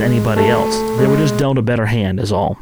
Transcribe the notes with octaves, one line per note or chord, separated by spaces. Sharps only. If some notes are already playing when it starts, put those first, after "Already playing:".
Already playing: G#3
A3
G#3